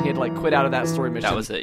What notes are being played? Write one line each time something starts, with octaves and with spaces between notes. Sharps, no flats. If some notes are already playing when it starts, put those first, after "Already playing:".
Already playing: F#2 E3 A#5
E3
E3
E3